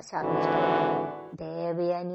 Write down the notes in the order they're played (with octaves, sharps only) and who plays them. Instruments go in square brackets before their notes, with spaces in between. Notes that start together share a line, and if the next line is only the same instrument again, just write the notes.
[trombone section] G#1 C#2 D3 E3 F#4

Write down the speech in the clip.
ശർമ്മിഷ്ഠ പറഞ്ഞു ദേവയാനി